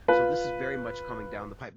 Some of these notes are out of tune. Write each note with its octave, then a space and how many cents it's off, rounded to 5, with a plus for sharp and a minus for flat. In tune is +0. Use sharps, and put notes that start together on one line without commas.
F4 +0 B4 +0